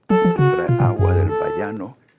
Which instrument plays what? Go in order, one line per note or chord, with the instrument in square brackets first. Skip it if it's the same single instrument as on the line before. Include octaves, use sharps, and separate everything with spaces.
[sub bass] F#3 [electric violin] A4
[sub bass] F3
[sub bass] C#3 [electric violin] F#4
[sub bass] B2 [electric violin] F4
[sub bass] B2
A2
[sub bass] F#2 [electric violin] G#4
[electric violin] A4